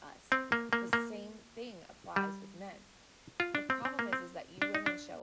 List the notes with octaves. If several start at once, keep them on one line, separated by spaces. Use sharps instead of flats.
C4
A#3
A#3
A#3
G3
F4
D4
C4
C4
A#3
C4
D4
D#4
D4